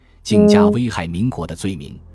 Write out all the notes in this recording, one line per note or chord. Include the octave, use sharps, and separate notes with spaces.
G#3